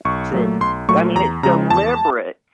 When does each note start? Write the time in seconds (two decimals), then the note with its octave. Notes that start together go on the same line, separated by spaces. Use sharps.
0.05 B1 C#6
0.32 A#2 F#3 A3
0.60 B1 C6
0.88 A#2 F#3 A3 C#6
1.15 E2 A#5
1.43 C#3 F3 G#3 A#5
1.70 E2 A5